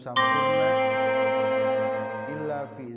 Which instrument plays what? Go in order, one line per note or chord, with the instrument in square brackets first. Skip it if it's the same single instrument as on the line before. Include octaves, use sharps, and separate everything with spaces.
[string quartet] A2 A#3 [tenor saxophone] C4 [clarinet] C5 [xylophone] C6 D6 A#6